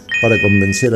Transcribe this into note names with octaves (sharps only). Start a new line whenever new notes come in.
A#6 D#7 G7